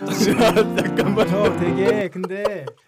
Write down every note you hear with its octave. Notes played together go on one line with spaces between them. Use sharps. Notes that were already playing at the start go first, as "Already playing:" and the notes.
Already playing: D3 G3
F2
F3
A#3
D3
F2
E3
G1
C3